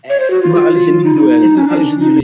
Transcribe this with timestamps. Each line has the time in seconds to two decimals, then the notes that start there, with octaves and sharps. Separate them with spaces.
0.10 C#5
0.20 C5
0.30 F#4
0.42 F4
1.04 D#4
1.57 C#4
1.68 D4
2.00 D#4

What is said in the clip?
äh, Immer alles individuell. Es ist sehr schwierig.